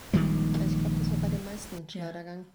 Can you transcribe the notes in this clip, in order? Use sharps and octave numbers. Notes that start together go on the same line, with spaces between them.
A#1 D#3 G3 G#3